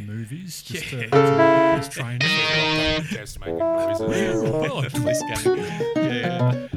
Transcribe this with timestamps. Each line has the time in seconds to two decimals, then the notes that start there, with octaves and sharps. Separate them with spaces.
1.12 C#3 A4
1.38 E4
2.21 D#3 D#5
3.46 E2
3.60 E4
3.99 A2
4.53 D#3
4.94 D4
5.06 D#5
5.20 A5
5.45 F#4
5.57 G#4
5.69 G#3
5.80 A#4
5.96 D#4
6.09 B3
6.23 F3
6.39 B2
6.52 C#5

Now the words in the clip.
movies just Yeah. to, to as training? So you rocked up at the desk making noises. Woo, pilot. police academy. Yeah, yeah.